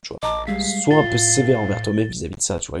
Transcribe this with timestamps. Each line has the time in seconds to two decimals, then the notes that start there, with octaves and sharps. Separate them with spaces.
0.23 A#1 D#5 A5 A#5 D6
0.47 G3 G#3 F5 B6
0.91 A2 F4 A6 G7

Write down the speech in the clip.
tu vois. Sois un peu sévère envers toi-même vis-à-vis de ça, tu vois.